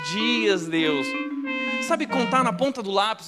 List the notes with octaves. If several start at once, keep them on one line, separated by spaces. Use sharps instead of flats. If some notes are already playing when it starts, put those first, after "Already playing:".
Already playing: B4
D#4
E4
D#4
C4
C#4 C5
D4
C#4
B3 C5
B3
A#3
G#3
F#3 A#4
E3
F3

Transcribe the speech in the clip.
dias, Deus". Sabe contar na ponta do lápis?